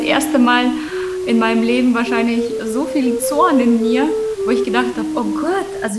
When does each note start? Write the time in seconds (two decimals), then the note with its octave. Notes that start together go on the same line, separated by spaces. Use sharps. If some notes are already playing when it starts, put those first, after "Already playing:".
Already playing: D#4
0.90 F#4
2.06 G4
2.34 A#4
2.50 A4
2.63 A4
2.83 C5
3.02 A#4
3.21 C5
3.35 A#4
3.50 C5
3.65 A#4
3.79 A4
4.08 A4
4.36 G4
4.66 F#4
4.95 D#4
5.23 D#4
5.52 G4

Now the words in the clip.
erste Mal in meinem Leben wahrscheinlich so viel Zorn in mir, wo ich gedacht habe, oh Gott, also